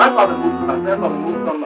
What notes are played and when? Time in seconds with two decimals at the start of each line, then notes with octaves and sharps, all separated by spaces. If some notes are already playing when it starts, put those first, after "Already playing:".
Already playing: B3 F#4
0.25 F2
0.61 F3
0.97 G#3
1.33 B3